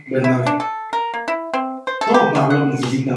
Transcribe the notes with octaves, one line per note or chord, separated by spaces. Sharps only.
E4
D4
A4
A#4
A#3
E4
C4
C5
A4
G4
C3
F#5